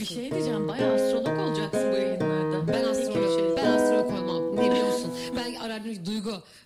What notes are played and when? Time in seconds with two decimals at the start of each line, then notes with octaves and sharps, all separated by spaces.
0.31 D#3
0.79 G#3 C4
1.26 D#3
1.73 G#3 C4
2.20 D#3
2.68 G#3 C4
3.15 E3
3.62 G#3 B3 D#4
4.09 E3
4.56 G#3 B3 D#4
5.04 E3